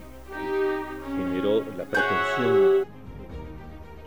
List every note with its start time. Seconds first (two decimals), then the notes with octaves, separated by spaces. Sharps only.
0.30 D#4 G4
1.00 C#4
1.95 F#4 G#4 C#5 E5 F#5 G6
2.44 G4